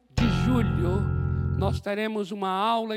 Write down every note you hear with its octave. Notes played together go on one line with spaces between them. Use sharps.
F1 D2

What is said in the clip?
de julho, nós teremos uma aula